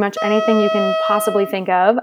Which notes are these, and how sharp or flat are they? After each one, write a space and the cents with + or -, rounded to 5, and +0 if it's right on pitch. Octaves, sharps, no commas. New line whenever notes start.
E5 -45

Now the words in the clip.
much anything you can possibly think of.